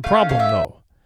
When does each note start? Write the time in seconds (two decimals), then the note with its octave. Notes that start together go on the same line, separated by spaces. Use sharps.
0.04 A3 F5
0.21 C#4
0.29 F5
0.39 A3 E5